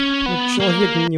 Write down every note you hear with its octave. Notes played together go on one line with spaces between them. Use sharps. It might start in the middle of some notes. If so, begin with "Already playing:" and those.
Already playing: C#4
B3
A#3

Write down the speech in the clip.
Ну, человек не